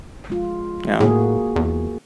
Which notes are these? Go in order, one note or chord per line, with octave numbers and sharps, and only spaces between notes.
G#3 F4
A2 A#3 F#4 G#4
E2